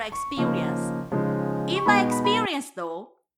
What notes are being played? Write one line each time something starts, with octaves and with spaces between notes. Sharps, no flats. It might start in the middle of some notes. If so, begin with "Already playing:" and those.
C#6
C#3 F3 A#3 D#4
C#3 F3 G#3 D#4
C#6
B2 G#3 B3 D#4 B5
B5
B5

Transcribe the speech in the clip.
experience. In my experience though,